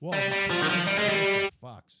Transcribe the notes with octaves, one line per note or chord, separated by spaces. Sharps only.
G3
G3
F3
D#3
F3
G3
G#3
G3